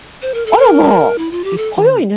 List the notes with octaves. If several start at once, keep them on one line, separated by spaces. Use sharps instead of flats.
C5
A#4
A4
A#4
E4
F4
G4
A4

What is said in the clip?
あらま早いね。